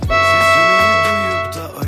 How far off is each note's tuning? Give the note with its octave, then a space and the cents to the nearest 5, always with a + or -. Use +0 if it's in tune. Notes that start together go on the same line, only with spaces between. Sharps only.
E5 +0 C#6 +0